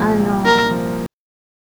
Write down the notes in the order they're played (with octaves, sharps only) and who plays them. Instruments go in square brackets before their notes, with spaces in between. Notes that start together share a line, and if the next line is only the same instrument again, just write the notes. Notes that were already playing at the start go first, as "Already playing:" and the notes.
Already playing: [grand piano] C2 A#2 F3
C2
[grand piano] A#2 [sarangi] A#4
[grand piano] F3